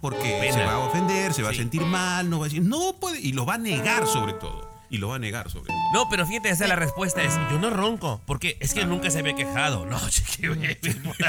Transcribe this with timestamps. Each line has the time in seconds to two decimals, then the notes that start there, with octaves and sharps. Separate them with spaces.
0.12 C4 D4 G#4
0.48 A2 D3 A3 A4
1.77 A#3 C4 C#4 C#6
3.72 F#2 A3
3.97 A4
5.69 A5
6.82 C#5 B5
7.15 F#2 E4
8.74 C#4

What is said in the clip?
Porque Por se va a ofender, se va Sí. a sentir mal, no va a decir, no puede, y lo va a negar sobre todo, y lo va a negar sobre todo. No, pero fíjate, esa es la respuesta es, yo no ronco, porque es que nunca se había quejado. No, chiqui, baby,